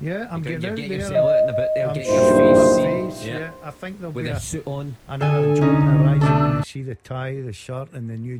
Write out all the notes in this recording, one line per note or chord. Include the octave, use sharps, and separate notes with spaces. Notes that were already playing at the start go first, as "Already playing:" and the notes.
D#5
B1 G2 A#2 D#4 E4 C5
D3 A4 G#5
C2 C#4 D#4
A3 D4 A4